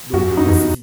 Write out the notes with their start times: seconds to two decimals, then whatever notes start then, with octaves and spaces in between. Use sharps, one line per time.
0.14 F#2 F#4
0.31 F#2
0.37 D#4
0.48 E2